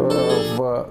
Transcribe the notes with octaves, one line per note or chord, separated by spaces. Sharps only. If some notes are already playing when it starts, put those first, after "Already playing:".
Already playing: C3 F3 D4
A4
G#4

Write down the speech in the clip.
в